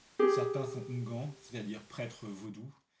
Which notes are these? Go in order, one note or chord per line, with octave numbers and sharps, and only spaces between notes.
G4 G#4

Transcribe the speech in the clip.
Certains sont Ngans, c'est-à-dire prêtres vaudous,